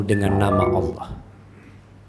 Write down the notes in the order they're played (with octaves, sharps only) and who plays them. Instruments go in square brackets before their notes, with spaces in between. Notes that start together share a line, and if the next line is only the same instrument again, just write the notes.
[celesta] A6
[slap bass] D2 G2
[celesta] D#5 D6
F4 F#4 C#7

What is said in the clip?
dengan nama Allah.